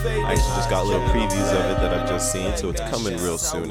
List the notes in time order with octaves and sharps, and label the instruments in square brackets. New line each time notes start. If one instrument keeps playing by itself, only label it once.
[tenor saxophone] C#3 [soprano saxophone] A#5
[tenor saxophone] D4
[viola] C4 [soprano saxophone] D#5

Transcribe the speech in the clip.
I actually just got little young and I'm previews of it that I've just seen, so it's coming real soon.